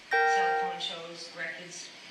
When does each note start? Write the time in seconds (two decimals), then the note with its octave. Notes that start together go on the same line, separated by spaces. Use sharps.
0.11 A#4 G5 G6 A#6